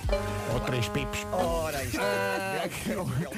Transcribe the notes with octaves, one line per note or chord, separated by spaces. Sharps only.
G3 G#3 D5
F#3 A3 B3
B4 F5